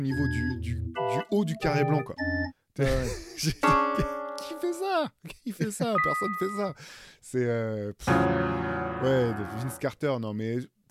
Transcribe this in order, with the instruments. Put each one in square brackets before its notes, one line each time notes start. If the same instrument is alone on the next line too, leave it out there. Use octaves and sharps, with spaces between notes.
[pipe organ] E2 B2 D4 G#6
E2 A2
G4 B4 E5 F5 A5 B5
A3
C3 D#3 G#4 D5 G5
F2 C#4 D4 D#5 A6
[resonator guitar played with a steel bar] C#4 D4 G#4
[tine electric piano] D#6 B6
[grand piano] E2 A2 C#3 F3 F#3